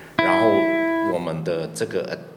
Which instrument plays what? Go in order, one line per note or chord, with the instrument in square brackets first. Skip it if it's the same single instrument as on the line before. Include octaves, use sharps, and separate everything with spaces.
[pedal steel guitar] E4